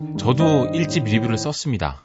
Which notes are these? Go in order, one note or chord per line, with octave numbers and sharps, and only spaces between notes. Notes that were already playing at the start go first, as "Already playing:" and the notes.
Already playing: D3 D#3
G2
G2 C5 D#5
D#3
A2
A2